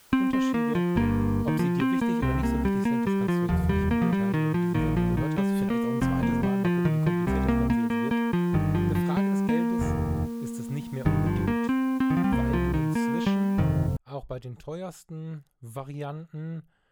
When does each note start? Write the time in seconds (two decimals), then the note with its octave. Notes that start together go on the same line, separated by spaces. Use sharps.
0.13 C4
0.33 C4
0.54 A#3
0.75 F3
0.96 G1 G2 A#3
1.48 D#3
1.59 F3
1.81 C4
2.01 A#3
2.22 C2 C3 C4
2.43 A#3
2.65 G3
2.85 A#3
3.07 G3
3.28 F3
3.49 F1 D#2 F3
3.69 G3
3.91 A#3
4.02 F3
4.13 G3
4.34 D#3
4.54 F3
4.74 A#1 A#2 D#3
4.97 F3
5.17 D#3
5.38 G3
5.70 A#3
6.01 F1 F2 C3 C4
6.23 A#3
6.43 G3
6.65 F3
6.85 D#3
7.06 F3
7.27 C2 C3 G3
7.48 A#3
7.70 A#3
7.90 A#3
8.11 A#3
8.33 F3
8.53 G1 G2 D#3
8.75 F3
8.95 F3
9.17 G3
9.49 A#3
9.79 F1 D#2
11.05 G1 G2 D#3
11.27 F3
11.48 A#3
11.69 C4
12.00 C4
12.10 D#3
12.17 F3
12.24 G3
12.32 C2 C3 A#3
12.53 F3
12.74 D#3
12.95 A#3
13.26 G3
13.58 G1 F2 C3 D#3